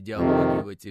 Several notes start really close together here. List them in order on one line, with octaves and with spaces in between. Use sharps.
F2 C3 D#3